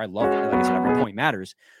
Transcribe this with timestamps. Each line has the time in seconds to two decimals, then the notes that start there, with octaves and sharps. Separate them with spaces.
0.20 G#3 C#4 F#4
0.52 F#3 B3 F#4
0.85 B2 B3 G#4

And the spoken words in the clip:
I love, like I said, every point matters.